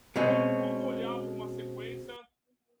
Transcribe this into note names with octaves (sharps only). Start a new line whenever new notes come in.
B2 G#3 C4 C#4